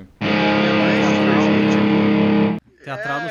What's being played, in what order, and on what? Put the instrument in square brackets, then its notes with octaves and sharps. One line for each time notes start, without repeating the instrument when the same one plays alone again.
[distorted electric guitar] G#2 F3